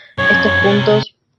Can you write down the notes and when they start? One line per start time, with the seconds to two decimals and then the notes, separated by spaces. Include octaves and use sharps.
0.18 F#2 C#5
0.32 F2
0.47 F#2 C#5
0.62 B2
0.77 C3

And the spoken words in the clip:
estos puntos